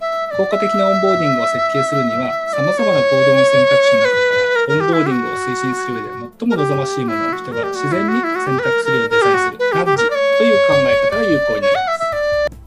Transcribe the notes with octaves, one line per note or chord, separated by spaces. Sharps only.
E5
E5
D5
E5
D5
C#5
B4
A#4
A#4
G4
E4
G4
F#4
A#4
G4
E4
F#4
A#4
G4
F#4
E4
F#4
E4
F#4
G4
B4
A#4
A#4
A#4
G4
F#4
B4
G4
G4
A#4
D5
C#5
D5
C#5
F#5
E5
E5
D5